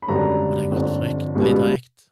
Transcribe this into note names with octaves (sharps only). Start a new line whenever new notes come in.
B5
G#1 F#2 D3 G3 B3 A#5
G1 F2 D3
C#2 B2 G3 B3